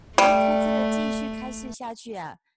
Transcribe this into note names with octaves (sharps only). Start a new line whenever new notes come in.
G3 A3